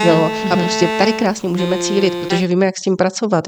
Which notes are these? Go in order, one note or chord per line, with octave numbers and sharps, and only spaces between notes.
A3
F3
G3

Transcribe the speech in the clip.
Jo? A mhm. prostě tady krásně můžeme cílit, protože víme, jak s tím pracovat.